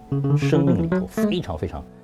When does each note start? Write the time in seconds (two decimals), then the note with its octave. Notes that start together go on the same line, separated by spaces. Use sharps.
0.12 C#3
0.24 C#3
0.30 D3
0.42 C#3
0.55 E3
0.67 F3
0.79 E3
0.92 F#3
1.17 A3
1.23 G#3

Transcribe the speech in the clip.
生命里头非常非常